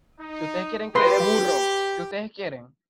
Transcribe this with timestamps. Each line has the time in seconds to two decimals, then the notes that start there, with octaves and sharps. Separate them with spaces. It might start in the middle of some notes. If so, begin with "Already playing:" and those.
0.20 D#4
0.95 G4 B4 C6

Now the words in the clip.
Si ustedes quieren Que de burro. si ustedes quieren,